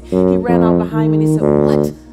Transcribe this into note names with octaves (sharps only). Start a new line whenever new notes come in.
F#2
F2
D#3
D2